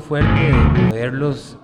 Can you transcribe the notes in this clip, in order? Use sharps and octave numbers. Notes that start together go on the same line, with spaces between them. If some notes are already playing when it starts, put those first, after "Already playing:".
A1 G#2
C#3
E1 D2
B2 F#3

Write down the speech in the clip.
fuerte de poderlos